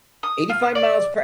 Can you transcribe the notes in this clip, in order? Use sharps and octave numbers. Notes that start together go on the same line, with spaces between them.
D#6
F4
D5